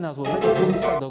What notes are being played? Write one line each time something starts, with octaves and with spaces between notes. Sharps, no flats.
D4 G#4 D#5
A3 E4 F4 G4 C5 F5
D#3 F#3 G3 G4
D#5 E5
A#4 D5 E5 F#5 C6